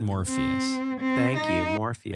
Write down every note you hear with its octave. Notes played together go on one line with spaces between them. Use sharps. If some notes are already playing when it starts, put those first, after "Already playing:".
C4
C4
D#4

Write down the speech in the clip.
Morpheus. Thank you, Morpheus.